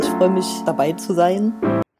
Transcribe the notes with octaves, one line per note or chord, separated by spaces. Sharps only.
F#3 A3 C#4 F4
A2 E3 G3 C4 E4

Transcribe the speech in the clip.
Ich freue mich dabei zu sein.